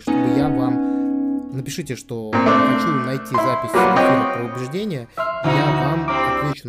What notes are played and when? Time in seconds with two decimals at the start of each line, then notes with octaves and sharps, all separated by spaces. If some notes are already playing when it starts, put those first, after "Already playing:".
0.07 B3 C#4 D#4
2.33 A#2 C4
2.46 A3 C4 D4
3.34 E4 C6
3.74 F#3 G3 A#3 F4 B4 F#5
3.96 C4 C#5 D#5 G5
5.17 E5 C6 F6
5.44 D2 E3 D#4 E4 F#4
6.08 G3 C4 C5 A#5 D6